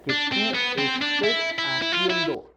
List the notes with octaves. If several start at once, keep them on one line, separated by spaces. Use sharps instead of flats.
D4
C4
B3
C4
D4
E4
E4
E4
F4
E4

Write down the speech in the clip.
que tú estés haciendo